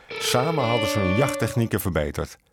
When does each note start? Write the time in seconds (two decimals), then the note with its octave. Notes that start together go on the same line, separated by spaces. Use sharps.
0.11 A4 A#4
0.59 D4 C#5